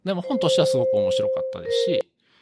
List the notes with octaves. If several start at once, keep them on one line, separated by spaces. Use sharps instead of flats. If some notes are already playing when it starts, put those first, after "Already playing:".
C5
A#4
C5